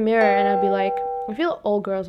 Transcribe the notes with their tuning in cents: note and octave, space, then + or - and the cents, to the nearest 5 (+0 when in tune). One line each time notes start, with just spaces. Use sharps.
B4 -30 G5 +0